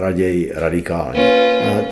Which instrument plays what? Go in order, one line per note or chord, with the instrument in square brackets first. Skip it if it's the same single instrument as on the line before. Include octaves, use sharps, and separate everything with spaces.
[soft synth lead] A#3 [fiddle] C#4 F4 [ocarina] B4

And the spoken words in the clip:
raději radikálně. Eh,